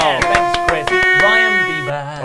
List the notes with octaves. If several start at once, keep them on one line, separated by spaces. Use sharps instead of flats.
F4
F#4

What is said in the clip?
Yeah, thanks, Chris. Ryan be bad.